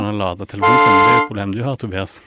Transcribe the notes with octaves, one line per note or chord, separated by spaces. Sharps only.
D4 A4 F5 C6